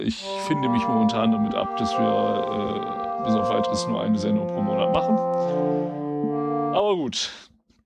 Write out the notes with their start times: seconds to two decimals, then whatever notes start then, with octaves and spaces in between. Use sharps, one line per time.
0.18 G3
0.62 A#3
1.05 G4
1.49 A#3
1.92 C5
2.35 G4
2.79 A#3
3.22 C5
3.65 F3
4.10 F3
4.53 C4
4.96 F3
5.39 D3
5.83 D3
6.27 A#3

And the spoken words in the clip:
Ich finde mich momentan damit ab, dass wir bis auf weiteres nur eine Sendung pro Monat machen. Aber gut,